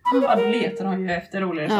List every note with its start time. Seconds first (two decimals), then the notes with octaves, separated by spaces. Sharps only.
0.05 B5
0.13 B4
0.21 C#5
0.28 F#5
0.36 A#4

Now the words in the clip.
ja då letar hon ju efter roligare Ja.